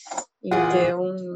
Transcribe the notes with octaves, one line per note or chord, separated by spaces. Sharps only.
A#2 E3 F4 G#4 F#5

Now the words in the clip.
Então,